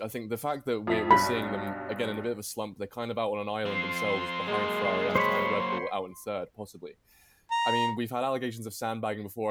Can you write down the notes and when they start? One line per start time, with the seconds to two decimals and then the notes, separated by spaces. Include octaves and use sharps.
0.87 F2 E5 B6
1.11 B1 G2 B5 B6
3.65 F3 C4 C6
4.48 F#3 G#3 A#3
5.15 C5 C#5 B5
7.51 A#5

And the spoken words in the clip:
I think the fact that we're, we're seeing them again in a bit of a slump, they're kind of out on an island themselves behind Ferrari and behind Red Bull out in third, possibly. I mean, we've had allegations of sandbagging before.